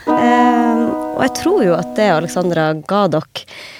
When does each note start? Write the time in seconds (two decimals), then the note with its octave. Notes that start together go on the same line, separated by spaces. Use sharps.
0.07 B3 D#4 B4